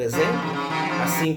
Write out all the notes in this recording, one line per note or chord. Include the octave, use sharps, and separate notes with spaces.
C#3 F3
C#3
D#3
C#3
B2 D#3
F#3
C#3 F3
C#3
B2 D#3